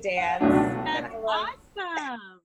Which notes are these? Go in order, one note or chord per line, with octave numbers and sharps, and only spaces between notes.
F#5
C#2 B2 F#3 A3 D4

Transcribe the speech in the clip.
dance. That's awesome.